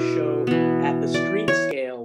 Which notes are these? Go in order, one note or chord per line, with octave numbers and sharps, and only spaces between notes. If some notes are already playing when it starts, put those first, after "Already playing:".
Already playing: B2 E4
E3 B3
D5
C#5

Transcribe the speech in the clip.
show at the street scale